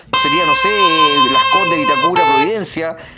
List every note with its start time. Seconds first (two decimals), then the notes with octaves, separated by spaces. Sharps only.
0.14 C5
2.16 A4